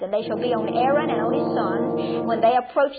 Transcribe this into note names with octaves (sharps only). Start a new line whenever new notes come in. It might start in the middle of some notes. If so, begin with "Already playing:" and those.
A2 D#3 F3 A#3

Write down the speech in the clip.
and they shall be on Aaron and on his sons when they approach